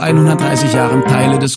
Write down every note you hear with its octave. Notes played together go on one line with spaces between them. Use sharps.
C3
F3
D#4
D#4
A#4
G3
G#2
A#3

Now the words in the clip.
130 Jahren Teile des